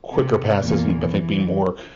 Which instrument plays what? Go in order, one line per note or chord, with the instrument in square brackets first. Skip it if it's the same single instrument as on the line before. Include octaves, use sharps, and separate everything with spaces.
[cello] C3
E2 A#2
E3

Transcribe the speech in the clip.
quicker passes, and I think being more